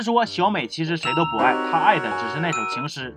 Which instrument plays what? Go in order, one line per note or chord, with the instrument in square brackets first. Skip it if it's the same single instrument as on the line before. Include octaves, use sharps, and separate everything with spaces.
[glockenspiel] A#5 E6 F7 [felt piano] E7
[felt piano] C4 D#4 G4 [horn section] F#4 A#4 C#5
[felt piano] G#5
[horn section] F#4 A#4 [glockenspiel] E6 D#7